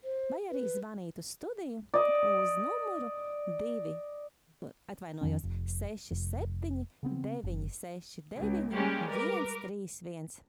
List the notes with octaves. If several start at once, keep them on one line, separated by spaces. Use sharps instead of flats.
C5
B4
D5 D#5
F2 D#3 C#4
F1
F1
C#3 B3 C4
F#1
C#2
G3 G#3 A#3 C#4 G4
A#4 B4 D6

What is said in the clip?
vai arī zvanīt uz studiju uz numuru 2 atvainojos, 67, 969, 131.